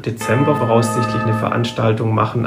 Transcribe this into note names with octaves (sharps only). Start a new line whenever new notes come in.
A2 A4 C5 D#5 A5 D#6